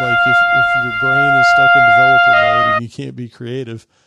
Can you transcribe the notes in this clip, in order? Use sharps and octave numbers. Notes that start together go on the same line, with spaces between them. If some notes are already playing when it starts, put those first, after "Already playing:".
Already playing: F5
F5
D#5